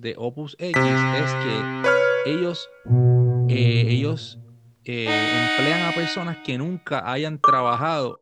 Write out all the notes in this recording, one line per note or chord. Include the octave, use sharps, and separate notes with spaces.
C3 B6
B4 C#5 F6
B2
A#2
D#4 F#5
D6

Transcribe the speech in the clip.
de Opus X es que ellos, eh, ellos eh, emplean a personas que nunca hayan trabajado